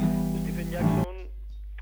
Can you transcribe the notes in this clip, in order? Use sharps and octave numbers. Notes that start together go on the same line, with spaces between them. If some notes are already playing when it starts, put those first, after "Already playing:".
Already playing: E3 G3 B3
A2 E3 G3 D4